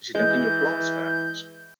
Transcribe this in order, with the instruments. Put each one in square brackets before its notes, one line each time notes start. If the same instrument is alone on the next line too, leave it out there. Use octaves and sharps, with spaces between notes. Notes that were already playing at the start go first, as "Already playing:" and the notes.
[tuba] E3 [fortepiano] G#3 [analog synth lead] G6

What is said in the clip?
As jy dink aan jou plaaswerkers